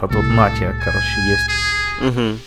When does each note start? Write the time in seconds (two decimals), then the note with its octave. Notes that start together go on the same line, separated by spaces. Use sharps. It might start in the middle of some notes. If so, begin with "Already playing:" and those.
0.11 C2 A2 A4
0.80 G#5
1.49 G#4